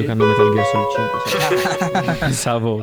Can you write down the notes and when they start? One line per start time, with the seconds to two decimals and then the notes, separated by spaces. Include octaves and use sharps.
0.20 G#4 B4
0.39 G#4
0.58 C#5 F5
0.76 B5
0.95 B4 C#5
1.14 C#6
1.32 B4 C#5
1.51 F#4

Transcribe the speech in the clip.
giocando Metal Gear Solid 5, sai? Pensavo.